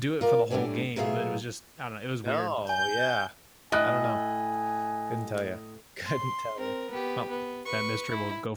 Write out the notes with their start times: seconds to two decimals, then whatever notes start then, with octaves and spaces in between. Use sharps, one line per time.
0.21 F4 A#4 D5
0.50 A2 G3 A3 C#4 D4 G#5
0.96 B2 F#3 A3 F4 G#4 E5
2.69 G#5 G6
3.72 A2 D#5 G#5 F#6
6.06 C6
6.57 C4 A#4
6.90 B3 G4
7.29 B3
7.65 B4 C#6
8.10 E4